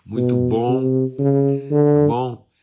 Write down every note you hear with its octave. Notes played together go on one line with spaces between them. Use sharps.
B2
C3
C#3
D3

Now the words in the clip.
Muito bom, tá bom?